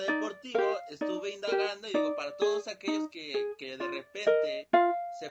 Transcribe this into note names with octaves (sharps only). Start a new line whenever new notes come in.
D#4 D5
G4 A#4 F5
D#4 D5
G4 A#4
D#4 D5
G#4
D#4
G#4
F4 D5
A#4 D#5
F4 F5